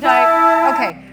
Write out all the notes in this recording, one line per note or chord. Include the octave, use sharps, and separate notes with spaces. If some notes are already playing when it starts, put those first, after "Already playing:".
E4 A5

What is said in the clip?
I? Okay.